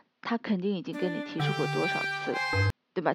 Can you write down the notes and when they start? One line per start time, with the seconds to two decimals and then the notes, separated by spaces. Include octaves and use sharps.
0.93 D4
1.40 D3 G4 G5
2.34 C5 G#5
2.53 G2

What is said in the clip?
他肯定已经跟你提出过多少次了，对吧？